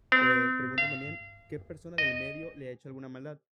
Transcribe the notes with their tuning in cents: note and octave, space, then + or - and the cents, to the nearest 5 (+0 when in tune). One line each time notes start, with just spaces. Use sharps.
C4 -35
F5 -30
D#5 -10